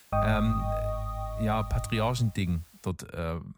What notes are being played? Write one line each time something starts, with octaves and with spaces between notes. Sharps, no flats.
G1 G#2 D#5 G5 C#6 D#6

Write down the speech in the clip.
ähm, ja Patriarchending dort äh,